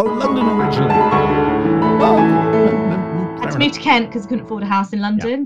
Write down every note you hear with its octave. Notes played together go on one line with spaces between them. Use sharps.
G#3 B5
G#3 C#6
G#3 B5
D2
D2
G#3 A5
B5
D2 C#6
D3
A2
E3
A3 B5
A3 A5
E3 G#5
A2
A3